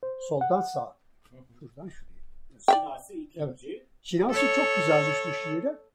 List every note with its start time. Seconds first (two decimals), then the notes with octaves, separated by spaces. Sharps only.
0.03 C5
0.41 F#5
2.68 D5 E5 G5
4.31 A4 C#5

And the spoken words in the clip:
Soldan sağa. Şuradan şuraya. Şinasi ikinci. Şinasi çok güzelmiş bu şiire.